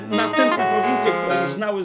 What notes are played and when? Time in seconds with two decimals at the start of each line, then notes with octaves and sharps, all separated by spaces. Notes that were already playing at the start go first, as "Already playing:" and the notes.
Already playing: A2
0.11 G#3 D#4
0.34 G#3 D#4
0.52 F4
0.57 A2 F#4
0.80 G#3
1.04 F3
1.27 C#3 F4